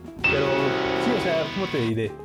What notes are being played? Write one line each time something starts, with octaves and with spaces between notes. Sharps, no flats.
C2 D#3 B3 C#4 F#4 E7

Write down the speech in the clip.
pero sí, o sea, ¿cómo te diré?